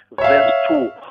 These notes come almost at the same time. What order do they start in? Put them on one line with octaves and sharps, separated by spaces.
C#5 E5 F5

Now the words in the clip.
verse 2